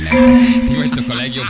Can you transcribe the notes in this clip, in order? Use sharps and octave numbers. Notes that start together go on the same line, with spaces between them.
A#3 B3 C5